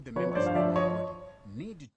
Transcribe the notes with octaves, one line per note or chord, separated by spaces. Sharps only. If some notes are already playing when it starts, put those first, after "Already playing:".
F3 B4 C#5
C#5
G2 C5 D5
F5
F3 D5 E5
C#5 D#5